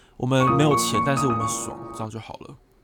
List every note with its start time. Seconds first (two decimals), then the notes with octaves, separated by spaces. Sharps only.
0.40 C#6
0.47 A#2 F3 A#3 D#6
0.71 C#6
0.94 C#6
1.17 D#6
1.30 D#6
1.40 C#6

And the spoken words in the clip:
我们没有钱，但是我们爽，这样就好了。